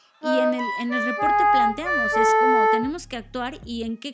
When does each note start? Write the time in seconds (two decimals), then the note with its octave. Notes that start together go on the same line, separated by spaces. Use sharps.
0.23 D#4
0.59 B5
0.90 D5
1.18 G#4
1.85 D5
2.13 A4